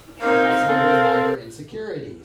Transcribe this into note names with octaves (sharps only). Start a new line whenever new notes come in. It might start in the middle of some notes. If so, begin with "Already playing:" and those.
C4 D#4 A#4 F5
C4 A4